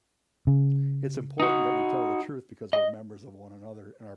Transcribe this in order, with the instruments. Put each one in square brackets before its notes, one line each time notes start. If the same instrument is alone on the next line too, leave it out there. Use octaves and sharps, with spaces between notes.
[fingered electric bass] C#3
[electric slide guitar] D#4 F#4
D#5